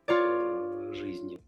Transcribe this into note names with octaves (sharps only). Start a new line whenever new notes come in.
F4 C#5 D5